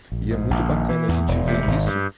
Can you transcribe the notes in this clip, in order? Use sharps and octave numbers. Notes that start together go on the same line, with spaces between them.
A#1
G#2
A#1
D#3
E3
E2
E1
C3
G#1
G2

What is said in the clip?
E é muito bacana a gente ver isso.